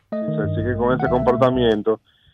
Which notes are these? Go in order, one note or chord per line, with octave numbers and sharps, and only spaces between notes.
A3 D#5
D#3
G2
A1
A3
D#3
F#5
C2 E5
A3
B2
C2